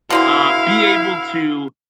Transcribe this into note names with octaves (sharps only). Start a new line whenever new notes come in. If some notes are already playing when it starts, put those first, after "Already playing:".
B2 D3 C4 E4 F5